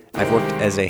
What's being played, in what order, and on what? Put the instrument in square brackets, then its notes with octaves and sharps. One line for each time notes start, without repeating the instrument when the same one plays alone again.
[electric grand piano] C2 D#3 G#3 G4 C5 D7